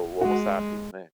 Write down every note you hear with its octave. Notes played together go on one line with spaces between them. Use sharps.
G#3 F#4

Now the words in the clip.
o Homo sapiens, né?